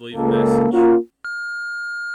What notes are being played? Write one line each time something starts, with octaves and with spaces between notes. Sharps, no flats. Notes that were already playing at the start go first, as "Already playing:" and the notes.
C#2 A#3 A4
A#3 C#4 F4 F#4 A#4